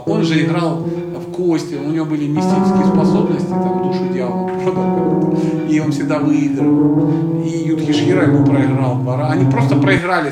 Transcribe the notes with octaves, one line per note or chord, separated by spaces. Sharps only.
E3
F3
F#3
G3
F#3
F#3
E3
D#3
F3
F#3
F#3
F#3
F3
E3
D#3
C#3
C#3
D3
D#3
E3
D#3
D3
A#2
C#3
D3
C#3
C3
C#3
C3
C#3
D3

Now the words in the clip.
Он же играл в кости, у него были мистические способности, там душу дьяволу продал кому-то, и он всегда выигрывал. И Юдхишхира ему проиграл два раза. Они просто проиграли